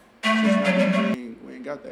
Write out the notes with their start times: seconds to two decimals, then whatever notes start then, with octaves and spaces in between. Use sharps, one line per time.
0.24 A3
0.44 G3
0.65 F#3
0.79 G3
0.93 A3